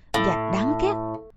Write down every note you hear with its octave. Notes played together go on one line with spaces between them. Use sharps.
A2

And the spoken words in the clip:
và đáng ghét.